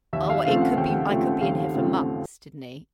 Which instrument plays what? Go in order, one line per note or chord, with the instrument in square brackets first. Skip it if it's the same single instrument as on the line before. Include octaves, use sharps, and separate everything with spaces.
[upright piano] D#2 E5
F5
C#3 F3 A3 C4 F5
F#5
D#2 G5
C#3 F3 A3 C4
D#2 F5
C#3 F3 A3 C4